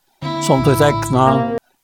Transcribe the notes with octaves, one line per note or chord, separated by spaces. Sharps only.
D3 A#3 C4 E4
A#1 A2 D3
C3 A#3